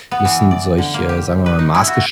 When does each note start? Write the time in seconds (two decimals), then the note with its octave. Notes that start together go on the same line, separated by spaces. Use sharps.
0.11 B3
0.25 E3
0.51 D5
0.78 D3
0.94 A#3
1.09 G4
1.46 B4
1.59 D#4
1.74 E4
1.87 F#4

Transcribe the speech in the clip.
müssen solche, sagen wir mal,